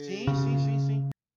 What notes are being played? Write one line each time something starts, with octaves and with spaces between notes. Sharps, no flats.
C#3